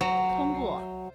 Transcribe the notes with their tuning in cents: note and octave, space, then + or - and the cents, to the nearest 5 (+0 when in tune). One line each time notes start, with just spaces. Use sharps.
F#3 +5 A#5 -25